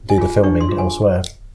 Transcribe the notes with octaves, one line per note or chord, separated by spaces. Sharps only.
G#5
F4 G#4
D4 C#6
C6
F4 G#4
G#5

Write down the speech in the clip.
do the filming elsewhere.